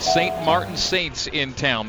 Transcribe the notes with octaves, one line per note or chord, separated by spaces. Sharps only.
D3 E5 F#5
F3
G#5
G2 F5 G5
G#3